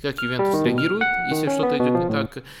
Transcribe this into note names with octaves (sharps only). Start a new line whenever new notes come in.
F6
G3
D#3
B2
F6
F#5
D#3
C#4
B3
B2
F3
A2